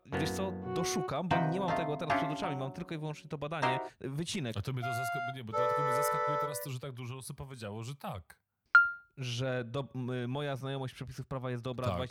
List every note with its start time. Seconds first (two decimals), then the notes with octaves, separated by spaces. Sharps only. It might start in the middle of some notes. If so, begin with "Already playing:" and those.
0.12 F#2 A2 A#3 B3
0.65 F#4
1.31 C3 D#3 F3 F#4 B4 G5
1.68 A3 D#4 F4
2.10 C#4 D4 E4 F4 G4
2.43 F#3
3.62 D#4 E4 F#4 G4 A#4 C5
4.83 F5
5.53 A4 B4 D5
8.75 F6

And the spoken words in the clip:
Wiesz co, doszukam, bo nie mam tego teraz przed oczami, mam tylko i wyłącznie to badanie, wycinek. A to mnie to zaskakuje, nie, bo dlatego mnie zaskakuje teraz to, że tak dużo osób powiedziało, że tak. że do, moja znajomość przepisów prawa jest dobra, Tak.